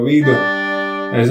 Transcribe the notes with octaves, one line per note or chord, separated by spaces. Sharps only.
G3 D4 D5 A6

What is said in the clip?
vidu. Es